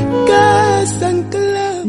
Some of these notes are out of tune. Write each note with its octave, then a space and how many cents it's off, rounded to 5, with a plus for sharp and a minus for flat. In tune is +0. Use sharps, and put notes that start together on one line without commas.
B4 -15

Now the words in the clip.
que se enclavan.